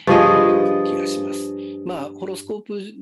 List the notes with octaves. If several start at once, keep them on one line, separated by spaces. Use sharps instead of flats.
G2 F3 G#4 D#5